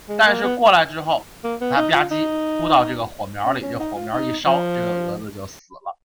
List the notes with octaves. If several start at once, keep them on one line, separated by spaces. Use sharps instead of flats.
G#3
A#3
B3
A#3
B3
D#4
F4
D#4
C#4
C#4
D#4
F4
D#4
F3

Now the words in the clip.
但是过来之后，它吧唧扑到这个火苗里，这火苗一烧，这个蛾子就死了。